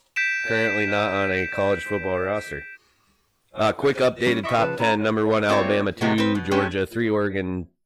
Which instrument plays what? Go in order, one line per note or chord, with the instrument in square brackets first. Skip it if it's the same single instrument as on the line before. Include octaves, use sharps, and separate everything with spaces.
[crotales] G6 B6 D7 E7
[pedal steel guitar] G3 C#4
[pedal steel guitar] E4 D#5 C#6 [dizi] E5
[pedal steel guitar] C#3 F3 A5 [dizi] B4
[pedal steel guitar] C#4 E4 B4 [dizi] A#5
[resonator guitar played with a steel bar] A3 C4 F4 A#4 C#5 D5
A2 C3 F#3 G#3 B3
C4 B4
B2
G#3 A3 C#4 G4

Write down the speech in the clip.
currently not on a college football roster. Uh, quick updated top ten: number one Alabama, two Georgia, three Oregon,